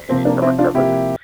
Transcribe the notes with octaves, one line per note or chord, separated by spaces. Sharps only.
C3 F3 A#3 C4
A#3 D4
C4 E4
D4 F4
C3 F3 A#3 E4 G4